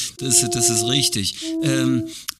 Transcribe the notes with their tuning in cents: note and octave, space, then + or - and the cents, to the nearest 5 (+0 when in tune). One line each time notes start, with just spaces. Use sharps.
F4 +5
E4 -25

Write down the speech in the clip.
Das, das ist richtig. Ähm,